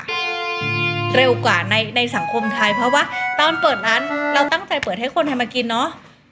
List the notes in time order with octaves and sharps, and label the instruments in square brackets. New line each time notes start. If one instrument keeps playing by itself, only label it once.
[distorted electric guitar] F4 [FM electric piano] A4 F#5 C6
[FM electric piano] A2 D3
[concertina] G#5
C#5
B5
F#5
F6
E5
D4